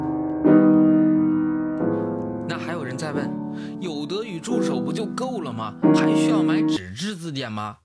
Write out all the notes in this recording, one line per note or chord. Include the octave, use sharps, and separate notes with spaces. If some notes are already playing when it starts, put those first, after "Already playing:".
Already playing: E2 C3 D#3
D#3 G3 B3 D#4
A2 F3 G#3 B3
D3 F#3 A3 D4
E3 G3 B3
D#3 F#3 A#3 C#4